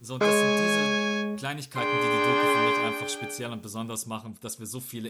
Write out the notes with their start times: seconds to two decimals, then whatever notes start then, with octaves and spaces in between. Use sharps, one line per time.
0.21 G#3 C#5 G#5
1.77 D4 G#4 G5 C6